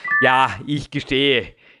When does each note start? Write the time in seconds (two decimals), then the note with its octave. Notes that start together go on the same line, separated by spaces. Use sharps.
0.04 B6
0.08 D6
0.11 A6